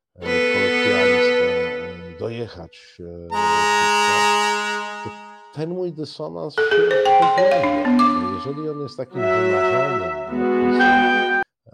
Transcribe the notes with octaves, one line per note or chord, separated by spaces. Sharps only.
B3 A4 B4
G#3 A#5
A4
G#4
C5
G5
C6
C#5
F5
D4
B3
D6
F#3 E5
G#3 B3 F#4
G5